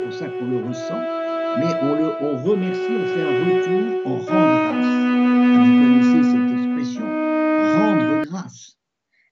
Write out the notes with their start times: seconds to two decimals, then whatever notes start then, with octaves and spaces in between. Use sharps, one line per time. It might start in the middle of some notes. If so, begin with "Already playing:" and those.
Already playing: F#4
0.69 E4
2.50 F#4
4.30 D#4
4.75 B3
7.01 D#4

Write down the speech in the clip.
pour ça qu'on le ressent, mais on, le, on remercie, on fait un retour, on rend grâce. Ah, vous connaissez cette expression, rendre grâce.